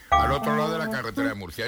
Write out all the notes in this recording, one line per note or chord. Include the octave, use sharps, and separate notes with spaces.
D2 F5 G5 D6
A3
C#4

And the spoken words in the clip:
al otro lado de la carretera de Murcia.